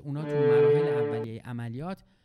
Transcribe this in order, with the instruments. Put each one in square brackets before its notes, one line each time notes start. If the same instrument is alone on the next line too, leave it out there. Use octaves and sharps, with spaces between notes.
[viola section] D3